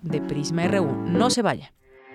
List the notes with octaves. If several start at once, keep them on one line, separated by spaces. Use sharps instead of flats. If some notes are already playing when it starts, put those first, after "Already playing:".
F#3 C#4 E4
A2 G3 C#4
D3 G3 B3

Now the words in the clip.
de Prisma RU. No se vaya.